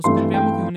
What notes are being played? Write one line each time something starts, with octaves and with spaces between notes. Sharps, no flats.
G2 E3 A3 C4 C6
G5